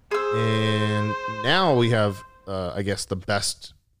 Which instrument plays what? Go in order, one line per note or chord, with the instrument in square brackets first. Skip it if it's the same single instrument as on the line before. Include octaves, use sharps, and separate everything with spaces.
[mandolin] G#4 E6 [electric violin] C5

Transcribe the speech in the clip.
And now we have, uh, I guess, the best,